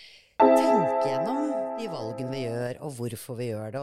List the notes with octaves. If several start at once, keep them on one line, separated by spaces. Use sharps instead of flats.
C4 E4 G#4 E5 A5